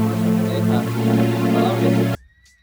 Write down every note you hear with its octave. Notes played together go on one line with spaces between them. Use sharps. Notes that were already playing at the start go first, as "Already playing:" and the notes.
Already playing: A2 F3 A3
A#2 F#3 A3 C#4 F4